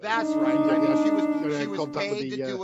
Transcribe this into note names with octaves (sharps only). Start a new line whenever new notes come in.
D4 D#4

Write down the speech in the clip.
That's right. She's But I mean, had- she was she she was paid the, to uh, do